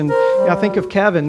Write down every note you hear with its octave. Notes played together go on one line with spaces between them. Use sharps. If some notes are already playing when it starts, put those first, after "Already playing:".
A#4 C5
G3
F#4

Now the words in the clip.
And you know, think of Kevin.